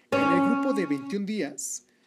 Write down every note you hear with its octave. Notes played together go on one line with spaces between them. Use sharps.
C#4